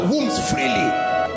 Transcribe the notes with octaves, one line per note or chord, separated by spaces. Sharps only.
D#3 G#3 B3 D#5 F#5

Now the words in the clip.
wombs freely.